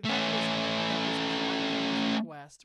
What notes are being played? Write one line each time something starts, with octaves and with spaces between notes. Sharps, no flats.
A3 C#4